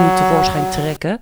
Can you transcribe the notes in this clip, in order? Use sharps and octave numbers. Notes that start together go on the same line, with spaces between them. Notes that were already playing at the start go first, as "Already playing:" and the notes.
Already playing: F#3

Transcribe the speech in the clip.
nu tevoorschijn trekken.